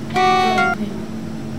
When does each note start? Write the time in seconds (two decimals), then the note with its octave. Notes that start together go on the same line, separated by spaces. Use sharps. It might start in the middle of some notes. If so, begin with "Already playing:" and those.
0.15 F#4 G4
0.58 F5